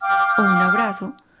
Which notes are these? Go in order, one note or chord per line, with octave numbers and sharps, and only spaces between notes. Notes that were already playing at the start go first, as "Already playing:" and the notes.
F5 G5 D6 F6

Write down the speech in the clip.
o un abrazo